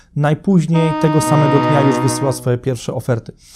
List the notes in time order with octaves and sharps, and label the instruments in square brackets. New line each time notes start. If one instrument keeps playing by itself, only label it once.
[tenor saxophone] D#4
[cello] B2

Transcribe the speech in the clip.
najpóźniej tego samego dnia już wysyła swoje pierwsze oferty.